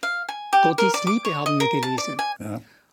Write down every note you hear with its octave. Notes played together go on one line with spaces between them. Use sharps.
F5
G#5
G4
A#4
D5
D6
C#5
D#5
A#4
A5
D5
G#5